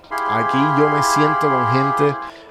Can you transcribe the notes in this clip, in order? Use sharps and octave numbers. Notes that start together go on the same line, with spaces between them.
E4 G4 G#4 F5 B5 C6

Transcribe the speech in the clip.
aquí yo me siento con gente